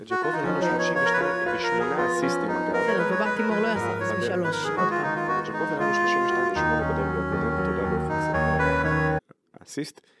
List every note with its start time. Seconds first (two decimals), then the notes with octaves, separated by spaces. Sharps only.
0.11 F#4
0.23 F4
0.33 D#4
0.44 F3 C#4
0.61 D#4
0.69 B3
0.79 C#5
0.95 F4 C#5
1.05 A#4
1.13 B4
1.21 F4 C#5
1.46 F4 B4
1.63 A#4
1.72 F3
1.80 G#4
1.97 B3 F4
2.22 F3 C#4
2.48 B3 D#4
2.73 B3 A#4
2.88 C#5
2.98 G#3 B4
3.11 C#5
3.25 G#3 B4
3.38 A#4
3.49 F3 B4
3.75 G#2 A#4
4.00 F3 C#5
4.27 B3
4.44 B4
4.52 D#3 A#4
4.64 G#4
4.77 G#3 F#4
4.90 F4
5.03 D#3 D#4
5.15 F4
5.28 B3 F#4
5.53 G#3 D#4
5.79 G#3 F4
6.05 B3
6.30 F#4
6.55 D#2 D#4
6.81 D#2 C#4
7.07 F#3
7.32 D#2
7.58 F#3
7.84 D#2
8.08 D#2 D#4
8.33 D#2 C#5
8.59 C#4 B4
8.84 D#3 C#5